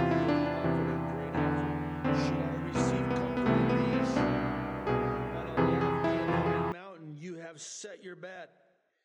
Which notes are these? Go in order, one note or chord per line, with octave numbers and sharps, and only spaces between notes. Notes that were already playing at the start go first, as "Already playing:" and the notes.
Already playing: E2 C3 E3 F4
E4
D4
D4
E2 C3 E3
E2 D3
E2 D3 C4
C2 C3 E3 B3
B3
B3
C2 C3 E3 A3
B3
C4
C2 B2 D4
C2 B2 G#4
F2 C3 E3 G#4
G#4
E4
F2 C3 E3 F4
G#4